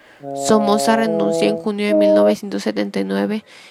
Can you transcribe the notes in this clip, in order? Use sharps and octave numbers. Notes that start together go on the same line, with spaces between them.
C#3
E3
D#4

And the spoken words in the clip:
Somoza renuncia en junio de 1979